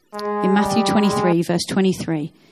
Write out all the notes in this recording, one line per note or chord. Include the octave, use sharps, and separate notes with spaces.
G#3
G3
G#3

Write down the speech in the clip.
In Matthew 23, verse 23,